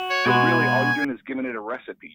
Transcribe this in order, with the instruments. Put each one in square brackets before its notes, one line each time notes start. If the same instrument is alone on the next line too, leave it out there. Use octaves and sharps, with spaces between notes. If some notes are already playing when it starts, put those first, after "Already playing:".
Already playing: [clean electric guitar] F#4
[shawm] C#5
[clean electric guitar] B2 G#3 B3 F#4 [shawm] G#5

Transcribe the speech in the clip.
So really, all you're doing is giving it a recipe.